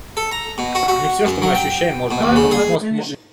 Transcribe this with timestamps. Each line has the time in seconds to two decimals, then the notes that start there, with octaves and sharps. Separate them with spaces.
0.17 A4
0.32 A#5
0.58 B2
0.75 F#4
0.88 F#4
1.26 F#2
1.42 F#3
1.55 G5
2.11 B2
2.22 D#2
2.36 C#3
2.51 G#4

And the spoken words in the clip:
Не все, что мы ощущаем, можно. Да, ну, ну, может, мозг конечно.